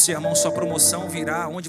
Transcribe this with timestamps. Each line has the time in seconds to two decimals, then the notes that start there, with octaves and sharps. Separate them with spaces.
0.09 G2 E5
0.24 E3 D5
0.39 D4 E5
0.54 A#3 E5
0.70 G2 F5
0.86 E3 F5
1.01 D4 F5
1.15 A#3 F5
1.31 E5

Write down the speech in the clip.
seu irmão: sua promoção virá onde